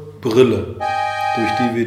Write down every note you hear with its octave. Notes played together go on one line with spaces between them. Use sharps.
D#5 G5 G#5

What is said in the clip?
Brille, durch die wir